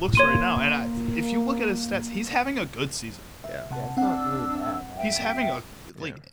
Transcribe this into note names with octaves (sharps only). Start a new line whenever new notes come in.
A#3 C#5 C6 D#7
E5
C3 F#5 A5
C4 D4 F#5 E6
E5 G5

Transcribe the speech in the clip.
looks right now. And I, if you look at his stats, he's having a good season. Yeah. Yeah, it's not really bad. by He's having a means. like